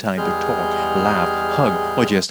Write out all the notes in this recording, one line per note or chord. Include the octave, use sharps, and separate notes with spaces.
E2 G3 G#3 G#4 F6 G6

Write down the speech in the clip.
time to talk, laugh, hug, or just